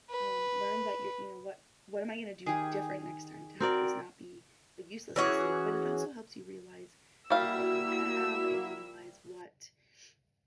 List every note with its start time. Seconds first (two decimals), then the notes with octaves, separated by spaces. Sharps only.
0.11 B4
2.46 D#3 G4 G#4
3.60 C4 F#4 A#4 D5
5.16 E3 C#4 F#4 G#4
7.30 G3 A#3 E4 F#4 E5 F5 E6